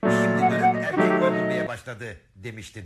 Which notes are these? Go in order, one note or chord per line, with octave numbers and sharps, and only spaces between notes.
A#2 F#3 A3 D5
F#5
D#5
F#5
D#5
D5
F#4
D#3 F#3 A3 G4
G4
C5
D#5